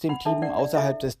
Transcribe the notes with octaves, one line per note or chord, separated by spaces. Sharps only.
F#5 B5
D4 A4 E5 A5
D5 F#5
D5
E4 A4 E5